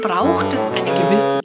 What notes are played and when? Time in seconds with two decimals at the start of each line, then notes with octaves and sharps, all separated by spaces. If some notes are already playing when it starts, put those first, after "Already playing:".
Already playing: A4
0.21 F#2
0.37 G2
0.53 A2
0.68 B2
0.85 C#3 B4
1.01 A4
1.16 B4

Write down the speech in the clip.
braucht es eine gewisse